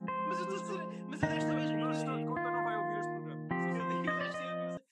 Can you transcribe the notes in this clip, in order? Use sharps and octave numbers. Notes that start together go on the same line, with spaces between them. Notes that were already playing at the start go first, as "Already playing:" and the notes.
Already playing: F3 G#3 C4
C5
D#3 A#3 D#4
F4
F3 C4 G4
C5
D#5
D5
D#5